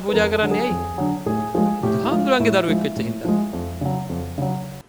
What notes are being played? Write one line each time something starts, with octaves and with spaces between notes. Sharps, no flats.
B4
F2 A#4
A4
D3 F#3
G#4
F2
D3 F#3
A2 G#4
F3 G#3 G#4
A2 G4
E4
F3 G#3 F4
A2 E4
F3 G#3
A2
F3 G#3
F2
C#3 F#3
F2
C#3 F#3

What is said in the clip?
පූජා කරන්නේ ඇයි. බුදු හාමුදුරුවන්ගේ දරුවෙක් වෙච්ච හින්දා.